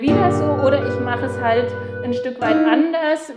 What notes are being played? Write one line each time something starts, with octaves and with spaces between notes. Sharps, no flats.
G2 A#2 D3 G4
F6
B4
D#4 E4 F5